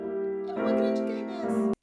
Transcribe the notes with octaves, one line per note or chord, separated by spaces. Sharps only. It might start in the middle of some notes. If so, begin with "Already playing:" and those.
Already playing: G3 A#3 E4 G4
A3 C4 E4 G4 A#4
A2 G3 A#3